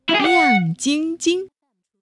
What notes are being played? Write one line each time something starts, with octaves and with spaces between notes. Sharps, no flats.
E4
G#4
G4
F#5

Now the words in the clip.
亮晶晶》。